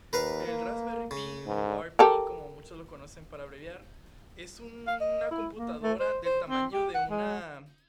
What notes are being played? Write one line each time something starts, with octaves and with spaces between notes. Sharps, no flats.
D#2 A#4 B4 F5
A#3
C#3
G#2
G4 A4 A#4
F5
D#5
E4
A#3
A3
C5
C5
C4
G4
F#5
G#3